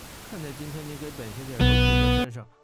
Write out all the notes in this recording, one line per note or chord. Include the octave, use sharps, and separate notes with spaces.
B1 B3